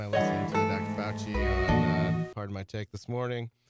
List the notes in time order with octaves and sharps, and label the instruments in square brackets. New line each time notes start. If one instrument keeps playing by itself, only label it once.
[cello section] D3 E3 G3 [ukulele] C#5 D#5 F#5
[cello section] G#2 A3 [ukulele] A4 B4
[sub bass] B1 [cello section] F#4 D#5 [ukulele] B4
[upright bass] D#2 A2 [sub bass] E3 [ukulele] D4 A4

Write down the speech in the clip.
I listened to Dr. Fauci on uh, Pardon My Take this morning.